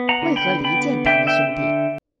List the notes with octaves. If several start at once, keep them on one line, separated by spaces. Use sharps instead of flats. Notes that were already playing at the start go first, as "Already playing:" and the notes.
Already playing: B3
F#5 A#5
D3
G5 B5
B3 G5 B5
D3 E5 G5
E5 G5
D3